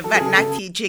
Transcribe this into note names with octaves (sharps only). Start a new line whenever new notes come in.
F#3 A4
G#4
C#3
A4
C#3 A4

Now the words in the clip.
و نتیجه